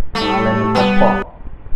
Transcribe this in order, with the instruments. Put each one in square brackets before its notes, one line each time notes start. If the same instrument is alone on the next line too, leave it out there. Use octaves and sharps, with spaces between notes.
[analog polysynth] G3 [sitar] A3
[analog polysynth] A2
G4
[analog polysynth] G3 [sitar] B3
[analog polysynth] G4